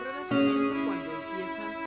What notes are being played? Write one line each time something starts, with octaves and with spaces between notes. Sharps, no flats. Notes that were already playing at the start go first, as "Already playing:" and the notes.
Already playing: F#4
C#4 G#4
E4